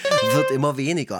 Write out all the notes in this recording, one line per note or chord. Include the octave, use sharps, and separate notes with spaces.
C#5
D5
C5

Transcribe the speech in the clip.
wird immer weniger.